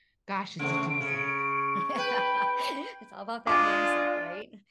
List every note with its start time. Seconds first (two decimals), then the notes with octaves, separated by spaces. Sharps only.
0.59 C#3 A3 C4 D7
1.00 C#3
1.98 B4 G5
3.47 G#3 D4 F4 D6